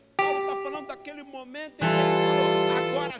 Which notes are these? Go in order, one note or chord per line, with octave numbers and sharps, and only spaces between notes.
G4
E3 G3 F4 A4